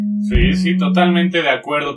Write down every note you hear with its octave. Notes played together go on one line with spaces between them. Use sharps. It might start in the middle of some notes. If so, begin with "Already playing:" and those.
Already playing: G#3
D#3
F#3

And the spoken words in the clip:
Sí, sí, totalmente de acuerdo.